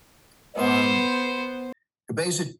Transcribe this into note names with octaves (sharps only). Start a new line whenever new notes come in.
B3 C5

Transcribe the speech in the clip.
Um, Cabeza